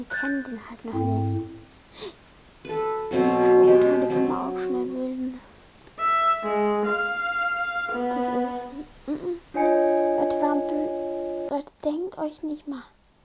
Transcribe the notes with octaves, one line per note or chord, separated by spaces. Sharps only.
F#6 G6 A6
G#2 C4 E4 A4 G5
A4 B4
B2 F#3 C4 F#4
G#3 G4
F#3 C4
E5
G#3
F5
B3
D4 F4 C#5 D#5 G#5 C#7